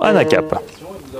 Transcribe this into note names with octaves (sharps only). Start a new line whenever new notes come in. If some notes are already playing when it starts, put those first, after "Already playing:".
D#3
D#3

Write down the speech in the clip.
Anacap.